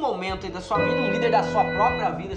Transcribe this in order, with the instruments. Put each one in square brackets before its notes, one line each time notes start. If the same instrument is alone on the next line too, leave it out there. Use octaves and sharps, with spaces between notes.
[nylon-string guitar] E2 D4 C5 [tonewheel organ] B4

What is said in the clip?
momento da sua vida, um líder da sua própria vida,